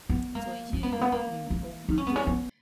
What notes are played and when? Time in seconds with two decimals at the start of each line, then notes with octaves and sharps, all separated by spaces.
0.09 B3
0.35 A#3
0.73 C#4
0.83 B3
0.92 A#3
1.01 B3
1.12 A#3
1.50 A#3
1.89 D#4
1.98 C#4
2.07 B3
2.16 C#4
2.27 B3